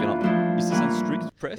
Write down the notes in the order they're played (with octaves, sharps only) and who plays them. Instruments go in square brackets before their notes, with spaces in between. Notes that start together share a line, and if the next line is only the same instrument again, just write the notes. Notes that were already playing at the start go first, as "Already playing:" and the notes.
Already playing: [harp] E2 E3 A#3 D4 F4
G2 F3 A3 E4
A2 E3 G3 A#3